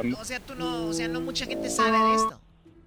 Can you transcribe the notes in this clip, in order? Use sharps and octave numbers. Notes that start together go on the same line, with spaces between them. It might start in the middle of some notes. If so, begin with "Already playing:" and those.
E3
A1
A3 C#6